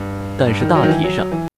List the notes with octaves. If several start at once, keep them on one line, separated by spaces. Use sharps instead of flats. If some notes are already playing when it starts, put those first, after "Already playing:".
Already playing: G2
G2
D#3
F#3
D#3
E3
F#3
E3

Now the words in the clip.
但是大体上